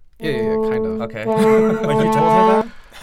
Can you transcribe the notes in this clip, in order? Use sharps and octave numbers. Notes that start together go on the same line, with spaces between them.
A3
A3
A3